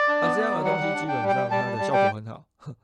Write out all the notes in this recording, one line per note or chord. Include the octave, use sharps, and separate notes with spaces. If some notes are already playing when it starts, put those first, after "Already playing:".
Already playing: D5
D4
B3
B3
F#3
G3 F#5
G3
D4
D4 G5
G3
G5
G3
G3 A5
G3
G3
G3 G5